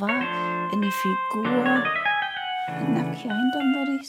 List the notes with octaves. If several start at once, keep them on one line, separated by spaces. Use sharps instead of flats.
C#5
F3 A3 D4 C5
C5
D3 F#3 A#3 D4
C#5
D5
D#5
E5
G#5
G5
F#5
C#3 E3 A3 D4
F#5
F5